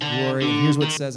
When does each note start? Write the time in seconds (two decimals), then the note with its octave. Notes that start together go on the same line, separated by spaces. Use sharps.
0.02 D3
0.42 D3
0.82 D#3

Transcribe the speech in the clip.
glory, and here's what it says